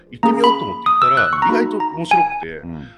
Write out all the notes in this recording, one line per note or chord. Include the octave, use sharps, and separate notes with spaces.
A#3 C#4 G#4 A#5
B5
D#6
E6
F#6
C#6
A#5
A#3 D#4 F#4 B5
A#5
G#5